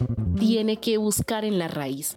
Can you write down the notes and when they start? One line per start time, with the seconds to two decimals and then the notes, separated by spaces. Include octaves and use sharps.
0.01 B2
0.09 A#2
0.17 A2
0.26 F2
0.34 G3